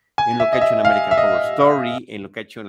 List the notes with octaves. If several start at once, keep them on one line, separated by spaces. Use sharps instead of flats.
G#5
E5
D#5
E5
F5
E5
D#5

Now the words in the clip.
en lo que ha hecho en American Horror Story, en lo que ha hecho en